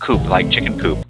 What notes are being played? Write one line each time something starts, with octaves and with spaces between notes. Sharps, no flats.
A1 D2 C#3
A#1 D3 A3 C4
A#1
E1 G#3 C#4
G#1 C#2 F#3